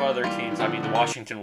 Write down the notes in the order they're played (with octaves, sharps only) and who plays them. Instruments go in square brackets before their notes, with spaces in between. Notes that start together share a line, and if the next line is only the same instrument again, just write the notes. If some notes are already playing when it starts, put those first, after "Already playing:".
Already playing: [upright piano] G3 A#3 [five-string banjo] D5
[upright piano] E3 G3 [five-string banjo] F4
[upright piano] E3
[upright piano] D3 F3 [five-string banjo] C4
[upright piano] A#2 D3
[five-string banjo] A#4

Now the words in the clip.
other teams. I mean, the Washington